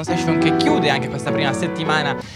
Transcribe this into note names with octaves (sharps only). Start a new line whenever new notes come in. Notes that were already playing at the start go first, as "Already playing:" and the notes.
F#2 E3 B3 F#4
E4
G4
F#4
B2 A3 A4
A2 F#3 A3 C#5
D5
B4
B2 F#3 B3 A4
B4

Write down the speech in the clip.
Session che chiude anche questa prima settimana